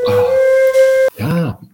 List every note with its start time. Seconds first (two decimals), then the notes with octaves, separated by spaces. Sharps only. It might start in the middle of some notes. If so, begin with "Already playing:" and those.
Already playing: B4
0.26 C5
0.74 C5